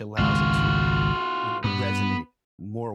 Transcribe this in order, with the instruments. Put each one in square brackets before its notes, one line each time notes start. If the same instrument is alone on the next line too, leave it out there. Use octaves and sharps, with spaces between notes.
[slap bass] G#1 C#2 [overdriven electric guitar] F4 F#4
[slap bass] G2 [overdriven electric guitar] B3